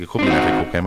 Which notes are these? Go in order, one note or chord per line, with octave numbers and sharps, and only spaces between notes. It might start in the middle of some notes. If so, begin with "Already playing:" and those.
C4 D4 D#4 F#4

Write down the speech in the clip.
It could be an FA Cup game.